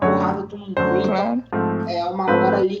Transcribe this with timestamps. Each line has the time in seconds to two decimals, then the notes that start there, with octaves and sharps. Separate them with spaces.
0.01 F#2 D3 F#3 A3 C#5
0.77 F#2 D3 F#3 A3 C5
1.53 G#2 F3 A3 C4
2.28 G#2 F3 A3 C4 B4